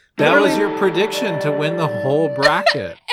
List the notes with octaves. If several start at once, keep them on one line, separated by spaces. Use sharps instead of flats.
F#3 G3 D#4 A4
D5